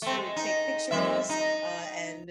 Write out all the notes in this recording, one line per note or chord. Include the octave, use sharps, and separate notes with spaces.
A3 C4
G#3
D#4
F2 G3 E5
D#4